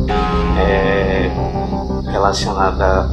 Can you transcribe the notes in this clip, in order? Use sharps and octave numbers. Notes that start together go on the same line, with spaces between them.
F2 G#2 F3 G#4 F#5 G#5